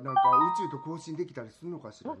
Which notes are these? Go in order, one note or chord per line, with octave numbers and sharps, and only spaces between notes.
D6
G5
B5
D#6
A#5